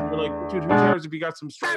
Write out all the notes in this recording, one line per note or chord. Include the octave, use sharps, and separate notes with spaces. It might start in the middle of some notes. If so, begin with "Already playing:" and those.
Already playing: E2 A3 D4
B2 G#3 D4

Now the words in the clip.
And you're like, dude, who cares if you got some straight?